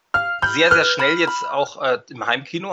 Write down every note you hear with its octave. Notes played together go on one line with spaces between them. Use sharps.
F5 F6
B5 G6
B4 F6
B5
B5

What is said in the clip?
Sehr, sehr schnell jetzt auch äh, im Heimkino.